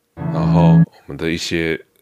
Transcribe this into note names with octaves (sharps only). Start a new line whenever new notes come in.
E2 C#3 E3 A3
G#4